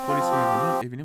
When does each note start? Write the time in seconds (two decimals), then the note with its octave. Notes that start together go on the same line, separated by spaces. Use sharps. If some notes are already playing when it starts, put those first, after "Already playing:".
Already playing: C4
0.08 F4
0.20 F3
0.31 G4
0.55 C4